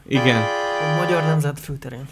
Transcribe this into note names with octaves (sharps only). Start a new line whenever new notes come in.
F4 G#4 D5 G5 B5 G6